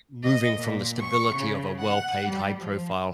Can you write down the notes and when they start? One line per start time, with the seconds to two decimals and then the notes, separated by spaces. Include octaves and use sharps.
0.22 D#5
0.61 A#2
0.99 C#6
1.37 C#3
1.79 F#5
2.28 G3
2.57 F3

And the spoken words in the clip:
moving from the stability of a well-paid, high-profile,